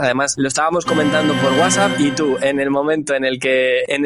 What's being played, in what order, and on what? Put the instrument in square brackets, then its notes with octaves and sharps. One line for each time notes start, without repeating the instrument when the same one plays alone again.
[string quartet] B2 F#3 C4 C5 G6